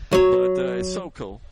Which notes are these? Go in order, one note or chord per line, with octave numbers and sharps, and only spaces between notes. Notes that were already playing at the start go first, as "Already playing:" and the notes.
F#3 C#5